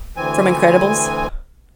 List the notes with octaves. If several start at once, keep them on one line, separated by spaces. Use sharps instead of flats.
D2 E3 C4 G#5